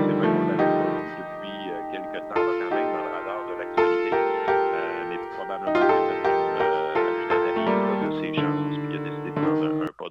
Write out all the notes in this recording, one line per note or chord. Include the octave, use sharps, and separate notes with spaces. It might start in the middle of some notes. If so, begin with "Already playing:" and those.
Already playing: D3 D#3 F3 G3
F3 A3
D#4 G4
F4 A4
D#4 G4
F4 A4
G4 A#4
G4 A#4
D#4
F4
G4
F4 A4
G4 A#4
G4 A#4
F4 A4
F4 A4
A3
G3 A#3
D#3
D3
D3
D#3